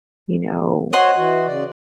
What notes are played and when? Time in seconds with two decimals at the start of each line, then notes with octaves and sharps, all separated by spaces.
0.93 F#4 C5 C#5 D#5 F#5 C6
1.16 E3 F#4
1.47 C#3 D5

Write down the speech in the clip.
you know